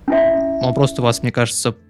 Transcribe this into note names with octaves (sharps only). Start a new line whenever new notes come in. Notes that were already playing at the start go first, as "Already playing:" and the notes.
C#4 E4 E5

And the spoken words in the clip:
он просто вас, мне кажется,